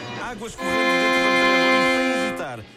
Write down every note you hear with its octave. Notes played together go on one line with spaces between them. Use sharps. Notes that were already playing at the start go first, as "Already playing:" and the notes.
C4 F4